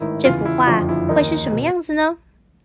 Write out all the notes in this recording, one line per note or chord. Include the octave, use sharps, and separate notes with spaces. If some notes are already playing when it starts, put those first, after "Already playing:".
Already playing: A1 G#2 D#3 E4
E2 C#3 E3 F4
E4
F#1 F2 D3 F3 F4
E4
D#2 D#3 D#4
B2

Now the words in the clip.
这幅画会是什么样子呢？